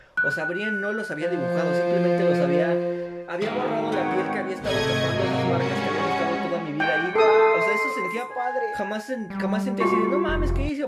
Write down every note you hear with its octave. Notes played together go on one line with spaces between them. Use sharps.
F#6
F3 C5
D#3 G#3 F#4 E5 F5
B3 C4 C#5 F#5 G5
G#1 C3 A3 D#5 G#6
G#2 C3 F#3 A#3
G3 G#3 C#4 F#4
F#4 G5
A4 C6 D#6
G#5
G3
F4 F#4
F1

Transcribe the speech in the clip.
O sea, Brian no los había dibujado, simplemente los había había borrado la piel que había estado tapando esas marcas que habían estado toda mi vida ahí. o sea, eso sentía padre. jamás jamás sentía así de no mames, ¿qué hice?